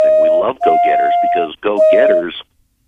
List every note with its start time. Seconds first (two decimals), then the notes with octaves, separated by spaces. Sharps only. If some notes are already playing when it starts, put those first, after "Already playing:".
Already playing: D#5
0.61 F5
1.78 D#5